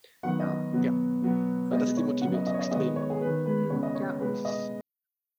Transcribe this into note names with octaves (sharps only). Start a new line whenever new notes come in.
D#3 F#3 B3 F#5
D#5
B2 F#3 B3
B2 F#3 B3
B2 G#3 B3 D#5
C#5
C#3 F#3 B3 F#5
D#5
D#5
C#5
D#5
D#3 G#3 B3 D#5
C#5
G#4
D#3 B3 B4
B4
C#3 G#3 B3 C#5
D#5
C#5
B2 G#3 B3 B4
D#5